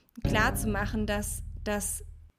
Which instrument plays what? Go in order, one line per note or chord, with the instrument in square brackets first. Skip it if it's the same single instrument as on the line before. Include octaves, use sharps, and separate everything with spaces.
[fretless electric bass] D#1 G#1 G2 C#3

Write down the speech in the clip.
klar zu machen, dass, dass